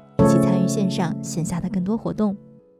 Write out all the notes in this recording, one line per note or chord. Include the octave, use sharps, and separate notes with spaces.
C#3 F3 A3 C#4 A4 C#5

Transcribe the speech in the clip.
一起参与线上线下的更多活动。